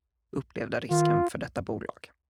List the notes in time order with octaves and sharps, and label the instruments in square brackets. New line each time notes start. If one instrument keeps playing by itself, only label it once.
[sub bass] D#3 [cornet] F4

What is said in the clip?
upplevda risken för detta bolag.